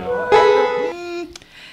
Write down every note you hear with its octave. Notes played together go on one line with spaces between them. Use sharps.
B4
G#4 A4 B5